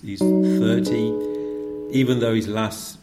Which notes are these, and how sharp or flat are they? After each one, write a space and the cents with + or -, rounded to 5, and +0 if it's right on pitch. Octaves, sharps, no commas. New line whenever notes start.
F#3 +30 D#4 +0
D4 +45 G#4 +20 B4 +0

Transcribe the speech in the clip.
he's thirty. Even though his last